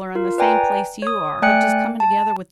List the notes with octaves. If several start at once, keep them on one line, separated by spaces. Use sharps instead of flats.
F4 A#4
B4 D5 G5 G#5 A#5
C#5 D#6
A3 D5 G5 G#5 F#6 C#7
A5